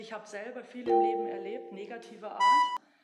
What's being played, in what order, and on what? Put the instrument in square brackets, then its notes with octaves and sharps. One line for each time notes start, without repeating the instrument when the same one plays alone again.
[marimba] F4 A#4 G5
[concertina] B5